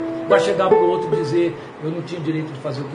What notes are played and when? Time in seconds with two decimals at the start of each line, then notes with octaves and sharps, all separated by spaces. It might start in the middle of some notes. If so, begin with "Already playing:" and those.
Already playing: E4
0.30 B4
0.71 A4
1.12 A4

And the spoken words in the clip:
vai chegar para o outro e dizer: Eu não tinha direito de fazer o que